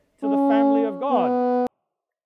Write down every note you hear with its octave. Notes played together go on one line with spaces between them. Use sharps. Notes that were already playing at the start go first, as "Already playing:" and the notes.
C#4
B3